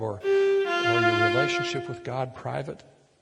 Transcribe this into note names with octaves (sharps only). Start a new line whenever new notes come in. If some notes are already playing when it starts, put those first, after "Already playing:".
G4
F4